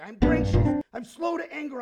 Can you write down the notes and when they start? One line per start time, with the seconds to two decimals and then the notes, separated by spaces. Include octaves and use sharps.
0.22 A#1 A#2 B3 D4
0.41 G2
0.53 E1 G2 A#2
0.65 C4 D4